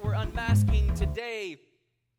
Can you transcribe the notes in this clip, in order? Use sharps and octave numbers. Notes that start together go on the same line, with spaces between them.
G#2
F4
B3
G#2
C2
E2
D2